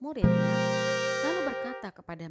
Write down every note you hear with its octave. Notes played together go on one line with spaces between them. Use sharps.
B2 F3 G#3 G4 A#4 C5